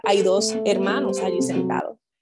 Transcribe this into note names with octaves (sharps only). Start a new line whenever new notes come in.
A4
A4
A3
A3
B3
G3
C5
A4
C3
F#3